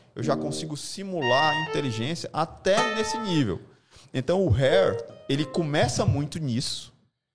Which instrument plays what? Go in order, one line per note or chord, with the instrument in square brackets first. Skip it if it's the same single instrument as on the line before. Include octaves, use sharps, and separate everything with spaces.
[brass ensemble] D#2
[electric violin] A#5
A4
[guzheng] A4 D#5
[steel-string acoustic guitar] A#4
D#5
C4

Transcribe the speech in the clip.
eu já consigo simular inteligência até nesse nível. Então o Hare, ele começa muito nisso,